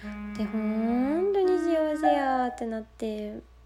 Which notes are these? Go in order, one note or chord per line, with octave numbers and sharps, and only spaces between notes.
G#3
D#4
D#5 F#5 G5